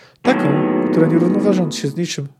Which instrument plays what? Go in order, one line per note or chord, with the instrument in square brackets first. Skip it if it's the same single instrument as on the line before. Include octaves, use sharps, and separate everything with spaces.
[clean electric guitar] A2 D#3 F#3 G#3 A#3 B3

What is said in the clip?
Taką, która nie równoważąc się z niczym,